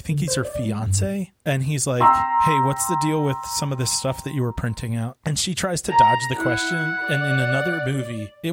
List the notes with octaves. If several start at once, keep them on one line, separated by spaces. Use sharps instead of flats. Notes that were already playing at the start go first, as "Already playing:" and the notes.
D3
C5
D5
G#3
G2
G5 A#5 C6 E6
A#5
E4 F#5
D5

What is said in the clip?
think he's her fiance, and he's like, Hey, what's the deal with some of this stuff that you were printing out? And she tries to dodge the question. And in another movie, it